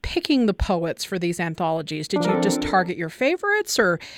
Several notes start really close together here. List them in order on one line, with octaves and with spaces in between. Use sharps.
D4 F3 A#4 A4 C4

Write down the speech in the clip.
picking the poets for these anthologies? Did you just target your favorites or